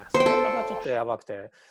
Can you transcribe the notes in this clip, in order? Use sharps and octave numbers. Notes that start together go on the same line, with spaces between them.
C5
G5
A4